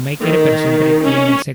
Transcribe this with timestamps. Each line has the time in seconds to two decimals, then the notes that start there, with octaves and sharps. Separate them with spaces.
0.21 D#3
1.02 C#4